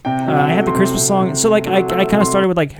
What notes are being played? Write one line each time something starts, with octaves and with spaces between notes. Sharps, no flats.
C3 G5
F#3
F#5
A3
C6
C3
C3
C3
A3
F#3
A3 E6
C3
C6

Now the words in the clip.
Uh, I had the Christmas song, so like I, I kind of started with like